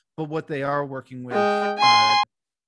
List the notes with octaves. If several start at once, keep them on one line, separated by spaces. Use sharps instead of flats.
G#3 G5
G#5 C6